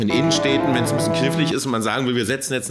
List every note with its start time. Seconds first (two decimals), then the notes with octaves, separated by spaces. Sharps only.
0.10 A1 E3
0.23 E3 G#3
0.35 D3
0.43 A2 E3
0.60 A1 F3
0.72 A1 E3
0.85 D3
0.93 E3 G#3
1.10 E3 B3
1.25 G#3
1.34 E3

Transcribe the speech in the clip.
in Innenstädten, wenn es ein bisschen knifflig ist und man sagen will, wir setzen jetzt